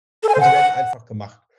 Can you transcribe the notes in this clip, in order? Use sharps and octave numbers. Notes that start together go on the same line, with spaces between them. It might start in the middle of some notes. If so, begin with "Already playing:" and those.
A4
G#5
C5
F#5